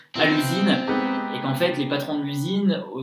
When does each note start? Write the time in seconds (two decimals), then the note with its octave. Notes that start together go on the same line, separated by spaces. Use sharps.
0.15 C3 F3 B3 C4
0.88 G#3 B3 D#4 G4